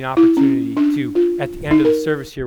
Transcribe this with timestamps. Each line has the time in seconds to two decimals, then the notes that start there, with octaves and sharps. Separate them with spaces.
0.17 E4
0.37 C#4
0.77 D4
1.15 F4
1.71 D#4
1.85 A#4